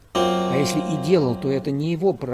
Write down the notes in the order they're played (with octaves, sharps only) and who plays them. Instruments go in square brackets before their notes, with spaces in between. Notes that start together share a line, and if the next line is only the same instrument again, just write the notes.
[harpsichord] F#2 A#3 C4 F4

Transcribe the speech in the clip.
А если и делал, то это не его,